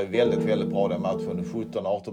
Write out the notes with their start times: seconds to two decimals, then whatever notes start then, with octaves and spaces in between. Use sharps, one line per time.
0.14 A#4
0.25 E3 G3 A#3 A4
1.12 A4